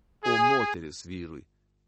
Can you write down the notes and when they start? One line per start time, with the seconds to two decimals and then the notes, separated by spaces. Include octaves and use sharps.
0.24 G#4